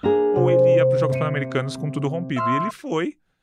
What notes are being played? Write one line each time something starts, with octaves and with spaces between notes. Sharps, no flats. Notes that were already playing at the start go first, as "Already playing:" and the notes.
A#3 D4 G#4 A#5
C3
C3 C7 C#7 D#7
E5 C6 F6